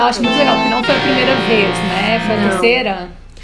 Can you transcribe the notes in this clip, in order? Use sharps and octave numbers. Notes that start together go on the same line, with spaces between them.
E3 A3 C4 A4
D3 F3 G3 F#4 A#4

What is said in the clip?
Eu acho muito legal, porque não foi a é. primeira vez, né? Foi não. a terceira?